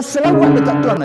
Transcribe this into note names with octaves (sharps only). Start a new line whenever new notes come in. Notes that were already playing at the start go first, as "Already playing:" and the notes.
D3
C#3
D3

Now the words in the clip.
selawat dekat Tuhan